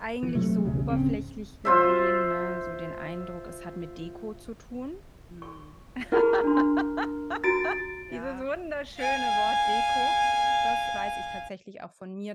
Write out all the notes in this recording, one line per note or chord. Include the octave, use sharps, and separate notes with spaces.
E3
C3 F#3 A3
B1 E2 C#3
D1 C#3 C4 C#4
F4 C5 E5
C#6
E4 G#4 A#4 B5
D4 C6
F#4 A#5 A6 D7
F5 G#5